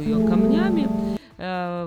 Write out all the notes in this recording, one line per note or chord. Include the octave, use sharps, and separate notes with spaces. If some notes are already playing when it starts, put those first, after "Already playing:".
A3
F3
G#4
G3
A3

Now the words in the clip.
ее камнями, э,